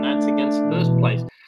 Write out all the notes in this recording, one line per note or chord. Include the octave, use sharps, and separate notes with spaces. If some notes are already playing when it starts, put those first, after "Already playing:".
Already playing: A3 D4
B2 E3